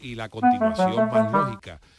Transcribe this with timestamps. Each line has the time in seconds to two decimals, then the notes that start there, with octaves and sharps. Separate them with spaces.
0.42 B3
0.60 A3
0.78 F#3
0.97 A3
1.14 A3
1.33 G3